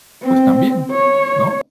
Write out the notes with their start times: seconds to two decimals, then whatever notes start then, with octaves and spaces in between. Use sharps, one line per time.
0.22 C4
0.91 C#5